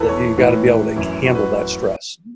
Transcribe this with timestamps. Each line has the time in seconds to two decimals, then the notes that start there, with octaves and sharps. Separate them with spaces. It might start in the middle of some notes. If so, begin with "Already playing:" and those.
Already playing: E2 E3 A4 B4
0.09 C#5
0.38 A2 E3 B4
0.52 C#5
0.68 B4
0.96 F#2 E3 E4
1.25 F#4
1.35 B4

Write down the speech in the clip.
that you got to be able to handle that stress.